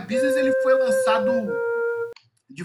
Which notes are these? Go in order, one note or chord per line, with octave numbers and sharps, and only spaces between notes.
C5
A#4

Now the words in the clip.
Business ele foi lançado de